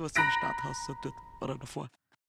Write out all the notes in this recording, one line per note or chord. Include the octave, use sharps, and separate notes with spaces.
A#5 B5 F#6 A#6 D7